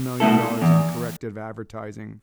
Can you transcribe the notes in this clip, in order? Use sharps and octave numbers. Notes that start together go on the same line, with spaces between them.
B2 A3 E4 A4
E2